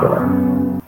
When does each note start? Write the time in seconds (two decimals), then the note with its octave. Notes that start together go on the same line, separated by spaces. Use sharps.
0.18 F#2 C#3 B3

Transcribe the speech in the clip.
fora.